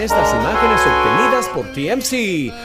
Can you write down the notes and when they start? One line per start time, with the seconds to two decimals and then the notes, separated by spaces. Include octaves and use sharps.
0.10 G#3 D4 A#4 A#5
0.54 F#4 A4 B4 C#5 G#5 C6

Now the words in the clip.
estas imágenes obtenidas por TMC.